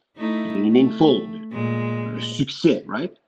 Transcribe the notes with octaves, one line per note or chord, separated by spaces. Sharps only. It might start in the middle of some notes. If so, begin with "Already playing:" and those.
A3 D#4 E4
A3
A#2 G#3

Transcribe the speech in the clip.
de meaningful, de un succès, right?